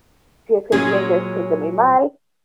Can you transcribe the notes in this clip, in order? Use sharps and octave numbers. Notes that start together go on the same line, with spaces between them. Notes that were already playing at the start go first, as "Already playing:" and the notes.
A#2 F#3 G#3 C#4 G#4